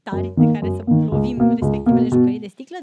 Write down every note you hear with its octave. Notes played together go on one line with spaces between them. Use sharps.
F#2
D#3 A#3
F#2
D#3 A#3
C#2
B2 A#3
C#2
B2 A#3
B2